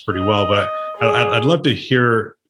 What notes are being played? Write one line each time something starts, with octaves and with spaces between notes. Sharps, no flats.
D#5
G#4